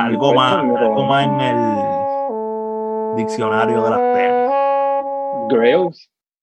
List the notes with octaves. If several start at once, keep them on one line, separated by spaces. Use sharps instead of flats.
D4
C#4
D4
C#4
A3
A3
B3
C#4
C#4
C#4